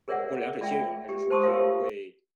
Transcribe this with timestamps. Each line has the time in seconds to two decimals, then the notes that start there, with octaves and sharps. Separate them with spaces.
0.08 G#4 A#4 C#5 D5 E5 F#5
0.61 F4 D5 E5 G5
1.09 G4
1.30 C5 A5 C6 C#6 D#6
1.43 F4 G4 A#4 C#5 E5 F5